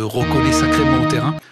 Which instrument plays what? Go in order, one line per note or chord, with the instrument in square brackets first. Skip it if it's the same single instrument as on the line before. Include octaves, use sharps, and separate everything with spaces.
[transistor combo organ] D#2 D#3 A#3 D#4